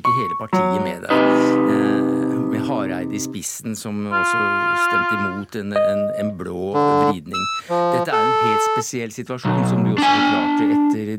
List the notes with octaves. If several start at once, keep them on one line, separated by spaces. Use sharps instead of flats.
C#6
F#3
C3 D#4 B4 D#5
F4
D#5
D3
E6
F3
A4
B1
D4 G#5